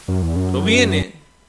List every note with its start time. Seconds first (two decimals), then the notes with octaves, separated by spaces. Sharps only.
0.08 F#2
0.22 E2
0.36 F#2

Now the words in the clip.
proviene,